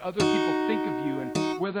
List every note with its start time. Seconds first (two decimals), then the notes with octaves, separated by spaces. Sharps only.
0.20 D#4 F#4
1.35 D#4 F#4